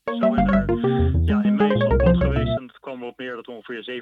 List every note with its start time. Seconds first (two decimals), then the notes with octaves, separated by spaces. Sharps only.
0.07 A#3 C#5
0.23 G3 E5
0.38 G1 F5
0.49 C#5
0.53 G1 E5
0.69 A#3 F4
0.84 C3 G4
0.99 E2
1.14 E2
1.30 G#3
1.45 G#3
1.60 G#3 G#4
1.70 C5
1.75 A#2
1.81 C#5
1.91 C2 A#4
2.00 C#5
2.06 F3 C5
2.21 C2 C#5
2.36 A#2 E5